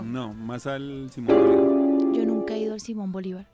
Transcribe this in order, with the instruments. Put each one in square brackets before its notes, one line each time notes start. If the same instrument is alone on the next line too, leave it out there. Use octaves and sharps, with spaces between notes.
[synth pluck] C#4 E4 F4 G4 G#4 D5